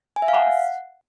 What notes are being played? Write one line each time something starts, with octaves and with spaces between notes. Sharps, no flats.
G#5
E5
F5
F#5